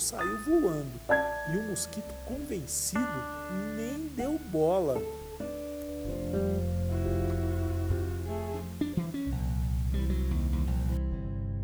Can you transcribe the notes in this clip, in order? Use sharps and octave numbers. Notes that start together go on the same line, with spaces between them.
D#6 A6
D5 A5 G#6
D4
F#5
A4
D4
G3
E4 F#4
A3 G#4
D4
E3
C#4
A#1
G3
F#3
D#2
D#2
A#1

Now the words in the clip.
saiu voando e o mosquito, convencido, nem deu bola.